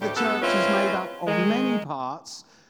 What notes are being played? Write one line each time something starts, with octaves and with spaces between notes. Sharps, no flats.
D2 A2 D3 G4
G2 B3 G#4 A4
G#3 C4 C#4 E4 F4 B4
D#3 G#3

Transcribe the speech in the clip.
the church is made up of many parts,